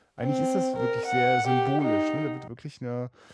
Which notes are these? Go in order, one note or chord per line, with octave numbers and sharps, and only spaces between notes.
C4
A#4
F#5
G4
D#4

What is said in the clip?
eigentlich ist das wirklich sehr symbolisch. Ne? Da wird wirklich eine,